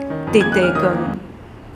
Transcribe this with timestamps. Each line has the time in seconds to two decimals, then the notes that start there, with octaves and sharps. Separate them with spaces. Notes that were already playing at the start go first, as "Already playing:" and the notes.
Already playing: C#4
0.10 D#3
0.27 F2
0.41 A#3 G#6
0.52 F#6
0.59 C#4 F6
0.75 D#3 D#6
0.91 A#3